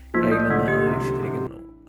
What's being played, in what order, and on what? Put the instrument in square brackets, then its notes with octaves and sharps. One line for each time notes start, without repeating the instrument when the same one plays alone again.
[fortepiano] F3 [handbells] A#3
[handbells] A3
[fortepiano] D3 [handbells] A#3
[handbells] G4
[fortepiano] C3
C3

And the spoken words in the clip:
കയ്യിൽ നിന്ന് അവൻ രക്ഷിച്ചിരിക്കുന്നു.